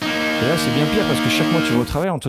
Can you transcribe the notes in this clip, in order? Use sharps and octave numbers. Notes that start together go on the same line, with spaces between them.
A#3 D#4